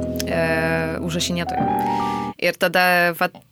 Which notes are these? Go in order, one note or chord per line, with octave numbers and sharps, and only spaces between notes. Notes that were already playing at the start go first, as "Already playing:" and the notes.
Already playing: E2 B2 G#3 C4 D#5
E5
F#5
B2 G3 A#3 D4 G5
G#5
A5
A#5
D6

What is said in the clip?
e, užrašinėtojo. Ir tada, vat,